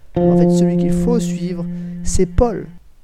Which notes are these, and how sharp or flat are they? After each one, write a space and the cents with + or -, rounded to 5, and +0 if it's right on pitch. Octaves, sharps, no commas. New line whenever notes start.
F3 +0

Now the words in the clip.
En fait, celui qu'il faut suivre, c'est Paul.